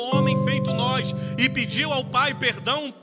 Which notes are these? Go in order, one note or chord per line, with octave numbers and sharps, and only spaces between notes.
G#2 B2 D3 G3 C5 C6